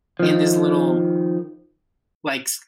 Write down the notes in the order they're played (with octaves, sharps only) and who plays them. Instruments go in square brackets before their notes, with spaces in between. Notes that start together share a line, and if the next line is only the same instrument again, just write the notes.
[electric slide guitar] D#3 F3